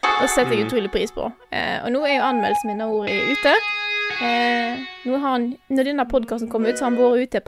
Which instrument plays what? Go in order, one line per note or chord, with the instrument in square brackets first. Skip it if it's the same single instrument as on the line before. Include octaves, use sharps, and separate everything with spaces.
[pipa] F#4 G#4 A4
[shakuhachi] G#5
[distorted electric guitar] G#4
F#4
[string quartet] A#3
F#4 B4 D#5